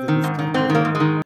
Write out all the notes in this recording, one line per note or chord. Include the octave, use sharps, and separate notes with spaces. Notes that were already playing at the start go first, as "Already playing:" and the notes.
Already playing: C4
D#3
G#2
D#3
G#2 C4
D#3
A#3
G#2
G#3
D#3